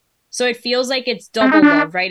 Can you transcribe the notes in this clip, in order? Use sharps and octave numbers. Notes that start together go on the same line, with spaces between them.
C4
D#4
D4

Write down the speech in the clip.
So it feels like it's double love, right?